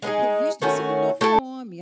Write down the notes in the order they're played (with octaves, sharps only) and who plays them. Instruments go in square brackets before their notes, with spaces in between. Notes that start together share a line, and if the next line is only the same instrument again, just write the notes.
[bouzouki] G#3 B3 D#4 G#4
D#3 A3 C#4 F#4
A3 E4 A4